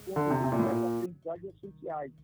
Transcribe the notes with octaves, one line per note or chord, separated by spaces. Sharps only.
D3
C3
C3
A#2
A2
A#2